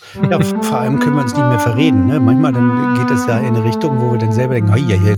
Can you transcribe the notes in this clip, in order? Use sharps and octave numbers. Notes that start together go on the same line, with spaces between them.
G3
A3
B3
D4
C4
C4
B3
A3
F3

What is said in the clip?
Ja, vor allem können wir uns nicht mehr verreden. Ne? Manchmal dann geht das ja in eine Richtung, wo wir dann selber denken, hier, hier,